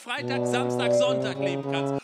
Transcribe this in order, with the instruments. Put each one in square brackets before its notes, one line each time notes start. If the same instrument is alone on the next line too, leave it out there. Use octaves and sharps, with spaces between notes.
[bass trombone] B2 [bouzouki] D4
[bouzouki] B3
F#3
F#3
G3
C4
[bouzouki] A2 [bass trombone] C3
[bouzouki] A2
[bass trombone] C#3 [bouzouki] G3
[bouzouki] D#4
[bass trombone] C#3 [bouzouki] B3
[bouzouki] E4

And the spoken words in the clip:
Freitag, Samstag, Sonntag leben kannst.